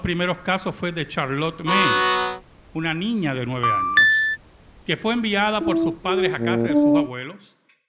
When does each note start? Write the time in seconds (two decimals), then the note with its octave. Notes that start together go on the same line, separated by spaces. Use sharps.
1.68 F#3 B3 F#4
3.63 D6
3.97 A6
5.61 E4
6.06 F#4
6.38 A#2
6.69 D4